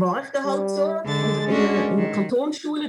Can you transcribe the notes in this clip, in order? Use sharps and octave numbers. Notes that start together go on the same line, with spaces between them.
G3
D3 G#3 A6
C#4 D4 F#4
D#3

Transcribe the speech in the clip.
war ich da halt so an der, äh, in der Kantonsschule,